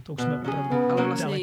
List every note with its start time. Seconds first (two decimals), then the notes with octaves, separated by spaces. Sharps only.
0.18 B2 B3
0.44 F#3 C#4 G#4
0.71 C#3 B3
0.97 F#3 A#3 C#4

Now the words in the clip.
to už jsme opravdu Ale vlastně daleko.